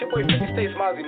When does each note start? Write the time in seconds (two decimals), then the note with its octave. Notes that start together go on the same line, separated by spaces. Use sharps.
0.15 C#3
0.24 D#3
0.32 B2
0.40 G3
0.49 G2